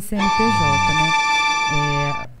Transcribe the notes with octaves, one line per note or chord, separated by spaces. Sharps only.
A5 D6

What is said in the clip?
CNPJ, né? É,